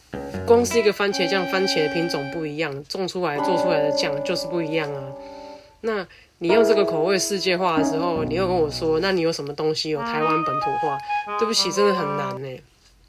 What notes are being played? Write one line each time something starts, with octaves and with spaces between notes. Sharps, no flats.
C#2
F#2
E4
C#4 G5
G3 C#4 D4 B5
E4 G#4 A#4
C#4 D#4
B1
A#3
D#4
D#5
G#5
G#5
G#3
G3
C5
G3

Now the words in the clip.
光是一个番茄酱，番茄的品种不一样，种出来做出来的酱就是不一样啊。那你用这个口味世界化的时候，你又跟我说，那你有什么东西有台湾本土化？对不起，真的很难呢。